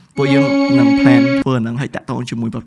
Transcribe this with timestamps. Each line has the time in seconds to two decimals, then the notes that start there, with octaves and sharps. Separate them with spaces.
0.14 C#4 C#7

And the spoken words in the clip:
ពួកយើង នឹង plan ធ្វើនឹងឲ្យតាក់ទងជាមួយ